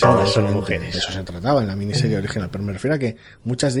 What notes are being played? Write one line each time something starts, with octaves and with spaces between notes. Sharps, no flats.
G4 A#4 B4 C#5 D5
B2 D3